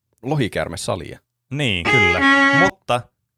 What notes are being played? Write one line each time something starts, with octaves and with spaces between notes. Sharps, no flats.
G#4
C#4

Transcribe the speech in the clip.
lohikäärme-salia. Niin, kyllä. Mutta